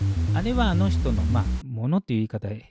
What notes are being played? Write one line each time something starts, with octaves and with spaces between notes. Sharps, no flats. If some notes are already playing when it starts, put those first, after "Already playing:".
G2
E2
G#2
D#1
B1
G2
E2
A#1
D#2
F#2
B1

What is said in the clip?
あれはあの人のまあものっていう言い方